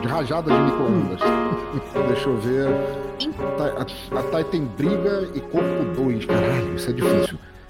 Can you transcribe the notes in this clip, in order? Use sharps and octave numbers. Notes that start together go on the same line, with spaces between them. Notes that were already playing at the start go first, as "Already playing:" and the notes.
Already playing: A#3 F4 G#4
A#3 F4 G#4 D#5
A#3 F4 G#4 D#5
C#3 G3 C#4
C#3 G3 C#4
C#3 G3 C#4
C#3 G3 C#4
F3 G#3 C#4
F3 G#3 C#4
F3 G#3 C#4
F3 G#3 C#4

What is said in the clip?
De rajadas de micro-ondas. Deixa eu ver. Ta- A, a Thay tem briga e corpo 2. Caralho, isso é difícil.